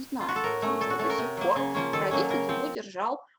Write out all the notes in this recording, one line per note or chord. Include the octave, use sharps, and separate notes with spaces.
F4
F#4
A4
A2 A#4
A3 C#4
A#2 A4
F#4
A3 C#4 A4
A#4
C3
F#3 A#3
C#3
F3 A#3 C#4
D#3 A4
F#3 A#3 C#4
C#3 A#4
F3 C4